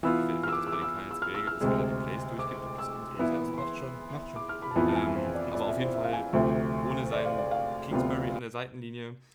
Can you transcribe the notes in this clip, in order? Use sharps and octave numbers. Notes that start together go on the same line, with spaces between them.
E3 B3 F4 E6
F6
E6
D6
E6
D6
E6
E6
F6
E6
F6
D2 C3 G#3
D6
E6
E3 B3 E4
C6
D6
F6
B5
A5
F2 E3 B3 B5
A5
G#5
E5
C5
D5
D5
E5
C5
E5
F5
G#5
D2 C3 F3 A3 E5
D5
F5
D5
F5
D2 C3 F3 B3 F4